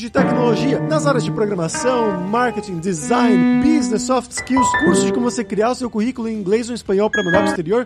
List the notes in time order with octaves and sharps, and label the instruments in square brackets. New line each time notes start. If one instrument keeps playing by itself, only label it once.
[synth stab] D3 F#3 A#3 [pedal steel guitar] D#3 D4
[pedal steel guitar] D4 D#4
G#4
[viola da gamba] B3
[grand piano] B6
B5
A6
G3
[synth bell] G#6
[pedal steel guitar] G3 C#4 D#4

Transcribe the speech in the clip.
de tecnologia nas áreas de programação, marketing, design, business, soft skills, cursos de como você criar o seu currículo em inglês ou em espanhol para mandar pro exterior.